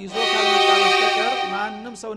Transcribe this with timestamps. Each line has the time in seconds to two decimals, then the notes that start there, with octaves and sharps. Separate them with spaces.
0.14 F#4 G4 D#5 G5